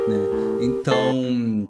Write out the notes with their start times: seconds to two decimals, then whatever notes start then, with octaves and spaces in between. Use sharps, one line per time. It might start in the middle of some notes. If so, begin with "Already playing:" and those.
Already playing: G4 A#4
0.32 A2
0.91 A2 A4 C5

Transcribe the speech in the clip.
né? Então,